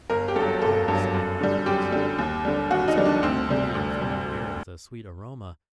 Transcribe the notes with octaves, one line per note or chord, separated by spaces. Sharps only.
G1 A#4
G4
G2 F#3 A4
G1 A4
G2 F#3
F#2
D3 G3
F#2 G4
D3 G3
D#2
D3 G3
D#2 F#4
D#4
D3 G3
D4
D2 C4
C3 G3
D2
C3 G3